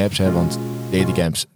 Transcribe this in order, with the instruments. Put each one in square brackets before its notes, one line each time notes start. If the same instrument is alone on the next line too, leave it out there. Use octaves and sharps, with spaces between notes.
[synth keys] B2 G#3 C#4 F4
B2 G#3 C#4 F4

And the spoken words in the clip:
apps, hè, want dating apps,